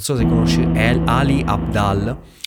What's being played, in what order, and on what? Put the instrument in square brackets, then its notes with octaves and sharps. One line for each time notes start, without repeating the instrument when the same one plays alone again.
[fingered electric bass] F1 B1 E3 B3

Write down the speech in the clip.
so se conosci Ali Abdal.